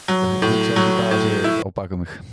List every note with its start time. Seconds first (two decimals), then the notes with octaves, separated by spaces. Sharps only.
0.08 F#3
0.42 A2
0.76 F#3
1.11 A2
1.44 E4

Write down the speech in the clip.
hugsa þessi dagar séu á baka mig.